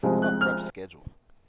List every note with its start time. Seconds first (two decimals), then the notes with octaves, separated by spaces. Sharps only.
0.03 C2 C3 F3 G#3
0.22 F#6
0.41 F6